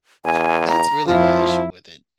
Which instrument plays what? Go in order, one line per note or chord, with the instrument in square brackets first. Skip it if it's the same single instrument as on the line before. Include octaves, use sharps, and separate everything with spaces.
[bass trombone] E2 [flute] G#5
[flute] A#5
[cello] F2 E4 [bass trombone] F3 [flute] F4